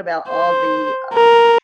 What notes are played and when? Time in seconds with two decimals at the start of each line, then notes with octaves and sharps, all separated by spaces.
0.31 C5
1.14 A#4